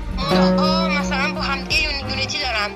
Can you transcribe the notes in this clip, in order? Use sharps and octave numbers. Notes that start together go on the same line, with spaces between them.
F#3
D#3
F#3
A#2
G#2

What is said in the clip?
منتها مثلا با یون- unity دارن.